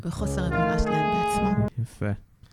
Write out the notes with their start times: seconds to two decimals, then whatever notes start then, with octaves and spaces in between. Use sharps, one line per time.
0.15 C#2
0.50 D#3 A3 F4
0.86 G#4
1.35 C2 G#3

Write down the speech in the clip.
וחוסר האמונה שלהם בעצמם. יפה.